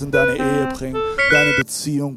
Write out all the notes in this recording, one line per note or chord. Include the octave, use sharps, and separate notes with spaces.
B4
C4
A4
C#5 F6 B6 C#7
B4 F#6 E7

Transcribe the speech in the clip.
in deine Ehe bringen, in deine Beziehung